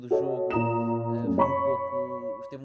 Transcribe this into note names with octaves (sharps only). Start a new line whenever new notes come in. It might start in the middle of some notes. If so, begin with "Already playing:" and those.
F#4 A4 C#5 D#5
A#2 A#5 D#6 E7
F#2 A3 A#3
C#5 B5 C#6